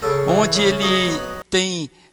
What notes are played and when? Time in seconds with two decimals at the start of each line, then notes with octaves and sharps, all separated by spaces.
0.02 C#3 A4
0.29 E3
0.55 C#3
0.82 F#3 D#5
1.08 B3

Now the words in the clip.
onde ele tem